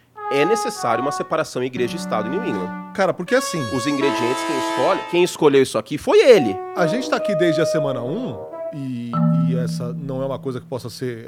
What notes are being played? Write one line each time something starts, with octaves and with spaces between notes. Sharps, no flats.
G#4
F#4
F#3 D4
C#5
C4 D#4 E4 A4
F#4
D#4
G2
D#5
C#3
E3
D#2
E4
E3 A#3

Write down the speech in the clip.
É necessário uma separação igreja e Estado em New England. Cara, porque assim. Os ingredientes, quem escolhe, quem escolheu isso aqui foi ele. A gente tá aqui desde a semana 1 e, e essa não é uma coisa que possa ser